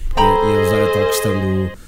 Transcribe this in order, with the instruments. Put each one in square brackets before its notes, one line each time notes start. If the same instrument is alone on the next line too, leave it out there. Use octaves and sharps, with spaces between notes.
[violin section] G#4 C5 D#5 [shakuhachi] A4 [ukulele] G5 A#5 B5